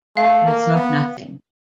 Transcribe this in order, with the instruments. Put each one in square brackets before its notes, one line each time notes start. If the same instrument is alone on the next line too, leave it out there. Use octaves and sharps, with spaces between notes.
[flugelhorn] A3 [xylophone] F5
[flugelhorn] A#3
B3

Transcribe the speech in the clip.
and it's not nothing.